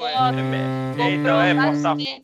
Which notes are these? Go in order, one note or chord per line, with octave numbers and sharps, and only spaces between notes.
C3
D3